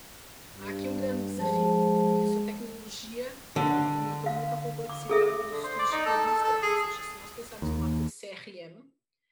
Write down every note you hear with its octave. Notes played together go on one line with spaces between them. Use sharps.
G2
F3 G#3
D3
F5
D6
G#4 A4 E5
D3
C5
D5
D#4
A4
A4
A4
G#4
D#2